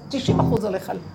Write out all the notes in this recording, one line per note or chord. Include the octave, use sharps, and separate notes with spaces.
E1 E2 C3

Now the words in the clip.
90 אחוז הולך על